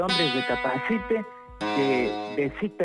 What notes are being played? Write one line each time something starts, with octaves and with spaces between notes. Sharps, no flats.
B3
G#2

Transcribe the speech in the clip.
hombre recapacite, que desista